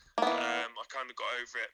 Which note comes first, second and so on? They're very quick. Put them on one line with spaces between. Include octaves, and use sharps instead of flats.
A#3 B3 E3